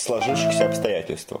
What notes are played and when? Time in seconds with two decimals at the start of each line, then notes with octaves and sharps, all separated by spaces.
0.21 G5
0.29 B1 A2 E3 F5
0.39 E5
0.50 E5
0.60 C5